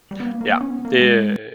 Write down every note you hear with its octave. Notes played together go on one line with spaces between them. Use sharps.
G3
B3
A#3
A#3
B3
C#4
B3
A#3
G#3